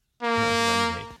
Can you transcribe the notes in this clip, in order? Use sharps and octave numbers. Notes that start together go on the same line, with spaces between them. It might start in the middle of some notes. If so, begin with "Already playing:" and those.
A#3